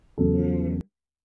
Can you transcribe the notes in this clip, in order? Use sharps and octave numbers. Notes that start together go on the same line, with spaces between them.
E2 C#3 F#3 A4